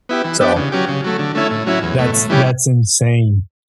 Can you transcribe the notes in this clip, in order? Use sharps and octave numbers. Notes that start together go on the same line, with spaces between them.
B3 E4 G4
E3
B3 D4 G4
C#3
F#3 C#4 G4
C#3
F#3 A3
D3
A3 C#4 E4
A2
F#3 C#4 E4
E2
B2 A3
A2
E3 G3 C#4 G4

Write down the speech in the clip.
so that's that's insane